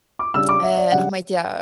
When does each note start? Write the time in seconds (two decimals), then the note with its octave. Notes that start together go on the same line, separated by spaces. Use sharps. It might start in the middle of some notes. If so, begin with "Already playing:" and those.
0.19 D6
0.34 C#3 G3 D4 E6
0.49 D6
0.63 E5
0.77 D5
0.92 C#3 G3 D4 F#5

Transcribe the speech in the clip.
noh, ma ei tea,